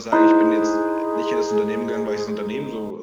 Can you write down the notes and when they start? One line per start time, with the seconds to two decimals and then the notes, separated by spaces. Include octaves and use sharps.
0.12 D#4 E4 G#4 B4 C5